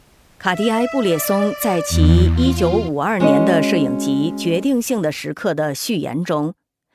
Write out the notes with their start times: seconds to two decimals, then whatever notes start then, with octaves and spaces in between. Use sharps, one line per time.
0.50 E5
1.07 D5
1.50 D5
1.89 E2
2.33 F4
3.20 G#3 C#4 F#4 D#5